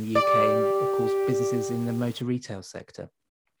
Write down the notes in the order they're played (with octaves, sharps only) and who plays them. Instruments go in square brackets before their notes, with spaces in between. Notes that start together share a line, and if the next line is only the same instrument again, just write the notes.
[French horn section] G4 [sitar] D5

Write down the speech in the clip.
the UK and of course businesses in the motor retail sector.